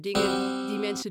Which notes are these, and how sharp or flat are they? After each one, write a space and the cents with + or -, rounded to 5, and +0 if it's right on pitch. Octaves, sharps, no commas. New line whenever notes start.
G3 +0 C4 -10 F#4 +0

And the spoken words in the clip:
dingen die mensen